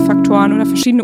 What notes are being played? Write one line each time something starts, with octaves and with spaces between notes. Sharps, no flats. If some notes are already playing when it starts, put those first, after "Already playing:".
Already playing: C#3 F#3 A3 E4